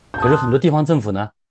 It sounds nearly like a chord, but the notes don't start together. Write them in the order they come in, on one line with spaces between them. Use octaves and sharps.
G6 A5 D#6 F#6 C6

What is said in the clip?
可是很多地方政府呢，